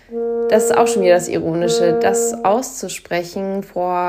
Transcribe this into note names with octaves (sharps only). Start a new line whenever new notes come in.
A#3
A#3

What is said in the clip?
das ist auch schon wieder das Ironische, das auszusprechen vor